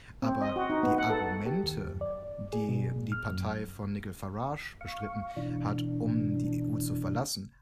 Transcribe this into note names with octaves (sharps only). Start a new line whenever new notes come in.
C4
D#5
F#4
D#4
B3
F#5
A4
G4
D#2
F#2
D5
G#4
B2
A#2
F6
F#2
F5 C#6
B2 E3 D4